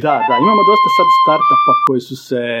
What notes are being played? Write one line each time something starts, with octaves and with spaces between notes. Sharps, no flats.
F5
A5
B5
C6
D6